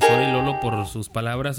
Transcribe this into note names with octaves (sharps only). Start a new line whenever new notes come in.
D#4 G4 G#4 A#4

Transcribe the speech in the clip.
Sora y Lolo, por sus palabras